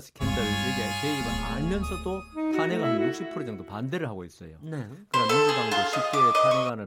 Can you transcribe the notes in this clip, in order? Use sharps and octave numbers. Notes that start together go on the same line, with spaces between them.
G2 G#3 F4 G#4 C#5
D1 B3
D#6
D#4
F#4
A3
E4
F#4
C5
A4
G#4
F4
D#5
D6
D#5
C#6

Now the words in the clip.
스캔들 여기 개입 알면서도 탄핵을 한60% 정도 반대를 하고 있어요. 네. 그럼 민주당도 쉽게 탄핵안을